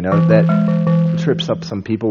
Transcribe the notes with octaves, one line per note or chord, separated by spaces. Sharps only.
E3
E3
G#3
E3
E3
E3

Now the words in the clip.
Now, that trips up some people.